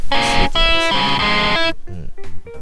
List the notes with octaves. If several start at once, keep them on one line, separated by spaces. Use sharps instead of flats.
A#3 C#4
E4
C#3 G3
F2 G#3
E4